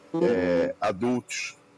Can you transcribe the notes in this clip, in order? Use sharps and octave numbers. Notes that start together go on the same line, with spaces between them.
E3
F3
A#2
F2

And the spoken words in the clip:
é, adultos,